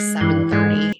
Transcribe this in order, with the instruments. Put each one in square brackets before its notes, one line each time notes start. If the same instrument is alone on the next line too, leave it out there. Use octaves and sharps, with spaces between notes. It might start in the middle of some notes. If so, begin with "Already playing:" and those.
Already playing: [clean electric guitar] G#3
[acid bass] G2 [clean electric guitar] E3
[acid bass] G#2 [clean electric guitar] G#3